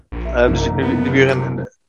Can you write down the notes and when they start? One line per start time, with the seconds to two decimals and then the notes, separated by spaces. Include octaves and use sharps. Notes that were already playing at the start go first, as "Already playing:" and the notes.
0.12 A#1
0.25 E5
0.47 F#1 C2 E3 D#4
0.82 B3
1.10 C3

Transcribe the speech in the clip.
Zit nu, nu weer een, een.